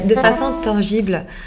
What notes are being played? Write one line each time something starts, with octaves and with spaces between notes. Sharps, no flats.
C4
F3
B3
E4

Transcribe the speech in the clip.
de façon tangible,